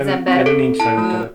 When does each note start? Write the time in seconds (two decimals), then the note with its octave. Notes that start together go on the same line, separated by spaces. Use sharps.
0.10 C4
0.28 C4
0.46 A4
0.63 A4
0.80 E4 A5
0.98 A3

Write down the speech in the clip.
az ember... Erre nincs nagyon terep,